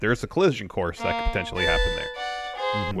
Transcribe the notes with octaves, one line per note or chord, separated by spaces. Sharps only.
A#3
B4 A5
D5 F#5
G#4 C5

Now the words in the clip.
There's a collision course that could potentially happen there. Mm-hmm.